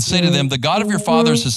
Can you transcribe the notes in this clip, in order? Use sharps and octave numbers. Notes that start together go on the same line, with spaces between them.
F3
G#3
A#3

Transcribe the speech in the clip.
say to them, The God of your fathers has